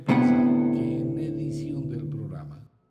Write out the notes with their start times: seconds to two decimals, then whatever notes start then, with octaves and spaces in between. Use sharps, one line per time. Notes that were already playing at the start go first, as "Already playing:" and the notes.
0.09 D2 A2 C3 B3 F#5